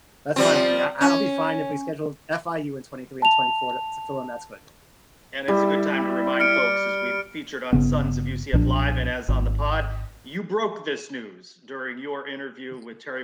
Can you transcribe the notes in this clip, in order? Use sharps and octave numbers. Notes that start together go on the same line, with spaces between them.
F3 G3 C4
C#4
A5 F7
G3 E4
F6 C#7 D7
G1 C#3 B3
B1 A#2 F3 D4
G#1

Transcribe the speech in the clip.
That's fine with me. I, will be fine if we schedule FIU in 23 and 24 to, to fill in that schedule. And it's a good time to remind folks, as we've featured on Sons of UCF Live and as on the pod, you broke this news during your interview with Terry